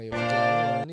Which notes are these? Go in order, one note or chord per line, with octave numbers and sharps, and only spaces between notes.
A#2 D4 C5 D5 F5